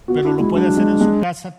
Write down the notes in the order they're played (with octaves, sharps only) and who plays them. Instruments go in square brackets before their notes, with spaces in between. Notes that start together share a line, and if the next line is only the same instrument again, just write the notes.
[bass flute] B3 [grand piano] F#4
[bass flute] D4 [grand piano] E4
[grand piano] G#3 [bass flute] E4
[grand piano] F#3 [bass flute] D4
[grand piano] G#3
G#3